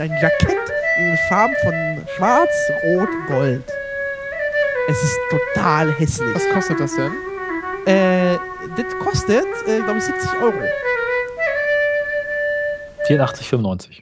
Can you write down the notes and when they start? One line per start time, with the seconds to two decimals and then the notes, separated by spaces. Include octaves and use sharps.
0.09 E5
0.21 D5
0.34 C#5
0.45 G4
0.57 A#4
0.69 D5
0.81 E5
1.52 D5
1.71 E5
2.06 C#5
2.24 E5
2.28 D5
2.96 F#4
3.07 E4
3.20 F#4
3.32 B4
3.44 C#5
3.67 D5
3.71 C#5
4.32 E5
4.39 D5
4.51 D5
4.63 C#5
4.75 B4
5.47 C#5
5.64 A#4
6.17 A#4
6.36 G4
6.54 F#4
6.72 E4
6.89 E4
7.08 F#4
7.26 G4
7.37 F#4
7.49 E4
7.61 F#4
7.73 G4
7.85 E4
7.98 F#4
8.69 F#4
9.41 G4
9.52 A#4
9.64 G4
9.76 G4
9.80 F#4
10.48 G4
10.60 D5
10.71 C#5
10.84 B4
10.96 A#4
11.07 B4
11.37 E5
11.47 C#5
11.55 D5
12.27 D5
12.98 D5
13.10 C#5
13.22 C#5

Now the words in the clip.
Ein Jackett in den Farben von Schwarz, Rot, Gold. Es ist total hässlich. Was kostet das denn? Äh, das kostet, äh, glaube ich, 70 Euro. 84,95.